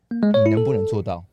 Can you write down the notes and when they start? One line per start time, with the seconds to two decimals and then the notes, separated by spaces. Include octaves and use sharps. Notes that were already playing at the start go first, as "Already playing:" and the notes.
0.11 A#3
0.23 G#3
0.34 C#5
0.46 E4
0.57 A4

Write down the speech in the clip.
你能不能做到？